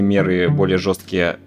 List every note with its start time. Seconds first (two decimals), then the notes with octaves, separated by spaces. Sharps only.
0.19 D#3
0.48 D3